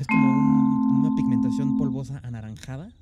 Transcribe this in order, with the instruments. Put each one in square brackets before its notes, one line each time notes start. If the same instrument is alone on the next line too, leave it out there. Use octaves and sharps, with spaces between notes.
[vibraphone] A3 C4